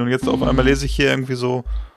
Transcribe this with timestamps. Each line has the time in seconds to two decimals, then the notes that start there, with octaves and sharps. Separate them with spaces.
0.22 D2 C4
0.42 D3 B3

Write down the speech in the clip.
und jetzt auf einmal lese ich hier irgendwie so,